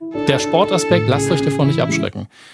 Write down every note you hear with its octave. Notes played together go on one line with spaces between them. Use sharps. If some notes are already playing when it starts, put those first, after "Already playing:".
Already playing: E4
D4 A4
D4
D4 A4
A2
C#3 G#4
C#3
E3 E4
G#3